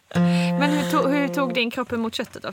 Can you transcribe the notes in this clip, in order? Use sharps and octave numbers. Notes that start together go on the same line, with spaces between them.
F3